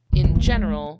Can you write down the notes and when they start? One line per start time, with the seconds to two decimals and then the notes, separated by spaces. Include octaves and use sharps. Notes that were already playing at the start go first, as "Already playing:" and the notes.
0.13 D3
0.24 E3
0.35 A#3
0.47 G#3